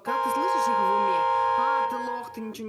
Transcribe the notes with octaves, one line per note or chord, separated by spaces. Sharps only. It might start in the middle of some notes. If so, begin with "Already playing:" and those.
A#4 C5 G#5